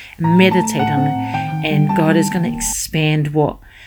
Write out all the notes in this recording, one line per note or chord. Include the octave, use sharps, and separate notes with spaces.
A2 A#5
A3
A5
A3
A2 F#5
C4
A2
D#3 G5
D#3
G3
G3 A5
G3
D#3
A#3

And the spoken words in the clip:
and meditate on it, and God is going to expand what